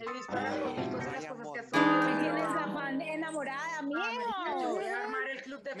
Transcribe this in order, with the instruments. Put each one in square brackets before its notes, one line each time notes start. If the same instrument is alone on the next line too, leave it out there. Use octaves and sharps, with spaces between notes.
[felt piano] C6 D#6 E6 A6 C#7
C2 G#2
D#4 G4 A#4 B4 C#5 D5
C#2 B3
G#2 B2 F3 C4 E4 G4
D#1 B2 G6 A#6 C#7
[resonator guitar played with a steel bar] E3 G#3 D4 D#4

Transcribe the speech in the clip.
He visto las foticos y Ay, las cosas amor, que has subido. y tienes la fan enamorada, Ah, marica, yo voy a armar el club de Me